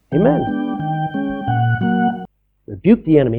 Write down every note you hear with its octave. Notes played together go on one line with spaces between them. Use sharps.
E3 G5
G#3 B3 D4
D#3 G5
G#3 C#4
A#2 F#5
F#3 A#3 F#5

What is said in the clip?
Amen. Rebuke the enemy.